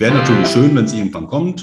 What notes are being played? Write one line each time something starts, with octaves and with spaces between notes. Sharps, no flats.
F3 C4 F4 G4 C5
G4
E4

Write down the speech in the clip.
Wäre natürlich schön, wenn es irgendwann kommt.